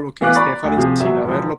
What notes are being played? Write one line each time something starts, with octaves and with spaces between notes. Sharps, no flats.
E3 B3 F5 D6 F#6
D5 A#5 B5 C#6 D6 A6
D2
C3 F3 G#4
E1 F#3 E5
E1 F3